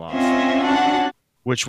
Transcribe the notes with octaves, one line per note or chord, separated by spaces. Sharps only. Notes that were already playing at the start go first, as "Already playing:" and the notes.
C4 C#4 F4 D#5 E5
C#4 D4 F#4 F#5 A5